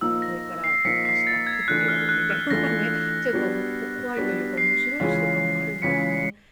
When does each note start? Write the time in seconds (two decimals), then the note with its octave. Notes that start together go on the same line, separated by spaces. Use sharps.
0.01 A#2 F3 A#3 D#4 E6
0.22 A#6
0.64 C7
0.85 A#2 F3 A#3 D#4 B6 C#7
1.05 C7
1.27 A6
1.47 G#6
1.67 E3 A3 D4 F4 F#6
1.88 F6
2.09 F#6
2.30 F6
2.51 E3 A3 D4 F4 A#6
3.33 G3 B3 D4 F#4
4.17 G3 B3 D4 F#4 B6
4.58 C7
5.00 C#3 E3 G#3 C#4 F4
5.82 C#3 E3 G#3 C#4 F4 B6 C#7